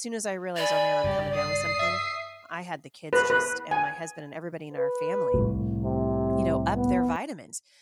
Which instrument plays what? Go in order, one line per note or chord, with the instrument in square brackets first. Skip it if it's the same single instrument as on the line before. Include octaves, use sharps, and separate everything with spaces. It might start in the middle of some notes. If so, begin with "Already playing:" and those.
[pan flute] D5 [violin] G#5 B5
[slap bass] G2 C#3 [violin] G4
[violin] D#6 C7
[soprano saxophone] E5
[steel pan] B4
B4
G#5
[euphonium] B4
[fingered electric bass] C2 A2
[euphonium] C3
B3